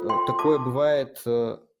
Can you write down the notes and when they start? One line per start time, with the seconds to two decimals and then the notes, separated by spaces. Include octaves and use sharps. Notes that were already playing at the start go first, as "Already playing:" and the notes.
Already playing: F4 A4 C5
0.09 G5 C6
0.39 A5 D6